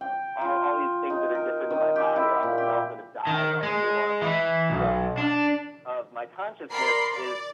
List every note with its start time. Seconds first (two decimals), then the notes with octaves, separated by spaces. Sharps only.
0.01 G5
0.41 F4
1.10 D#4
1.35 A#4
1.71 D#3
1.96 G4
2.16 E4
2.43 A#2
2.58 G4
3.27 D#3
3.63 G#3
4.22 E3
4.70 B1
5.18 D4
6.70 A#4 D5 B5 C6 C7
7.12 D5